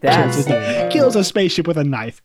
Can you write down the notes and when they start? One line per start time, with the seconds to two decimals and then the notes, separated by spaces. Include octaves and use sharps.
0.07 B2 F#3 G#3 F4 G#4 B4
0.47 D5 F#5
0.76 D#3 F3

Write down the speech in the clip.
That kills, scene a, kills a spaceship with a knife.